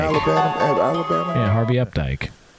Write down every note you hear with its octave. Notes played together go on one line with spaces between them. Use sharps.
C#5 C6
A5 C#6
G#4
F#5 A5
C#5
C#5 A5 C#6
G#4
G#4 C6 D#6
C#5
E4
E4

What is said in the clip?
Alabama, uh, Alabama? yeah, Harvey Updike.